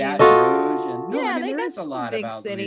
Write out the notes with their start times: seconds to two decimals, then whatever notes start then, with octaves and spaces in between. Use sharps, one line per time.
0.19 F4 F#4 A4 D#5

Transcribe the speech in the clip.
Baton. Rouge, and no, Yeah, I mean there is a lot about cities.